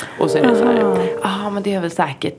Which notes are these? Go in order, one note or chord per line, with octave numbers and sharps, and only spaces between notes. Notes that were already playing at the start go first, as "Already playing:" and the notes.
C#3 A3 D4 G4 A#4